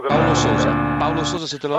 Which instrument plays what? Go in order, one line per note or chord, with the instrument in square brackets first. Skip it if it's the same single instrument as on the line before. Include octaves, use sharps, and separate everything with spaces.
[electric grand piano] D2 A#2 C4 D4